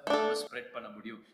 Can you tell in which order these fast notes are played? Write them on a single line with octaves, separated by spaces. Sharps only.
A3 D4 A4